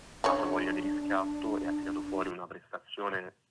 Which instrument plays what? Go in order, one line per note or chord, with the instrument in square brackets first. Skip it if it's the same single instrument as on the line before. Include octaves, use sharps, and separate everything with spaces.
[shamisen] C#3 G#4 C#5 [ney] D4